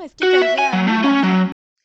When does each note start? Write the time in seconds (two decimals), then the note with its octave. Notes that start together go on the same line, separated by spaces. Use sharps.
0.23 F#4
0.42 E5
0.59 G#5
0.73 F#3
0.88 A3
1.04 C#4
1.23 F#3